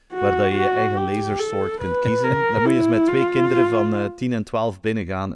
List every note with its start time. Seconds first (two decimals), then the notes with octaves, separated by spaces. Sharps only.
0.12 F#4
0.55 F#4
0.97 G4
1.39 A4
1.81 B4
2.23 A#4
2.66 E4
3.07 F4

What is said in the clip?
waar dat je je eigen lasersoort kunt kiezen. Daar moet je eens met twee kinderen van uh, eh, 10 en 12 binnen gaan